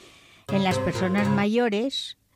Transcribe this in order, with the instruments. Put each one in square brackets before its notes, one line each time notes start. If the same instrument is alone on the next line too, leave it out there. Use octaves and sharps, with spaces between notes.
[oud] C#3
C3
A#2
C3
C#3